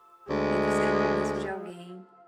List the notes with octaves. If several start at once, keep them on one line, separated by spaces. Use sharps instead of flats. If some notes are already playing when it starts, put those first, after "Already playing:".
D2 G#3